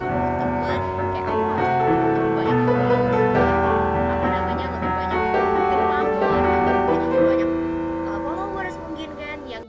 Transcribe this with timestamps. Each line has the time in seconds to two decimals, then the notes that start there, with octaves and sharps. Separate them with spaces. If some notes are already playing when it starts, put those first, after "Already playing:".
Already playing: G2 C3 F#4
0.09 E2
0.39 E2
0.68 F#2
0.98 F#2
1.27 A3
1.57 C3 F#4
1.80 A4
1.87 E3
2.01 A4
2.16 A3
2.45 B2 A4
2.67 B4
2.75 C2
2.90 B4
3.04 C2
3.13 A4
3.35 E2 G4
3.63 A3
3.93 E2
4.23 F#3
4.52 F#3
4.82 F#3
5.11 A3 F#4
5.34 G4
5.41 A3
5.55 F#4
5.71 A3
5.78 G4
6.00 G3 A4
6.21 G4
6.30 E2
6.44 F#4
6.58 E2
6.67 G4
6.88 E3 B4
7.11 C5
7.18 E3